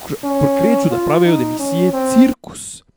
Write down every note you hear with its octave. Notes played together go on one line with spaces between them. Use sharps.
C#4
F4
D#4
C#4
C4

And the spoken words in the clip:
kreću da prave od emisije cirkus.